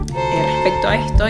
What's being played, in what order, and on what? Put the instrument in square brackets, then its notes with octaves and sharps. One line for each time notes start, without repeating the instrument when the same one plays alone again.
[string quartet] F#4 A4 C5 [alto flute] A#5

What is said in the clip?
respecto a esto